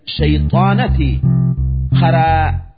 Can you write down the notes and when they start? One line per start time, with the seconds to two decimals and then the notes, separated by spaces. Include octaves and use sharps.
0.19 D2
0.53 C3 G3
0.88 C2
1.23 C3 F3
1.57 C2
1.92 C3 F3
2.27 F1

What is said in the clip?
shayxaanati karaa